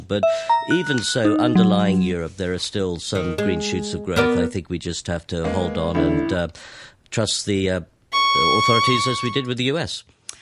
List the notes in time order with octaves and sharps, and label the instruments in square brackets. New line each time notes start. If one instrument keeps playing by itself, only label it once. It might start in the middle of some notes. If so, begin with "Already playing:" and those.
[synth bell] E5
A#5
F#6
D#4
F#3
[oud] D#3
G#3
B3 A#4 D5
[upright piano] G#3 A#3 B3
[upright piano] A1 E5 [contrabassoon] D3 [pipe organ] E4
[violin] C#6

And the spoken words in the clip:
But even so, underlying Europe, there are still some green shoots of growth. I think we just have to hold on and uh, trust the uh, authorities as we did with the US.